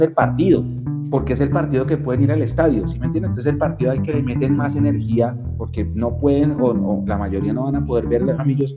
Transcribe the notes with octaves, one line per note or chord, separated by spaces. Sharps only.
B1 B2 B3
B2
D3
D2
D2 D3 D4
D3
A2
B1
B1 E3
E3
A2
G2 G3
G1 D3
E3
D3 E3
G2 G3
G1 B2 B3
D3 D4
G2 D4
B2 B3
E1 A2 A3
B2
E1
E2
E1
D3
D4
B3
A3
E1 G2 G3
E2
D3
D2
D2 D3
G3
E3
D3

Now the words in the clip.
el partido, porque es el partido que pueden ir al estadio, ¿sí me entienden? Entonces el partido al que le meten más energía, porque no pueden, o, o la mayoría no van a poder ver a Millos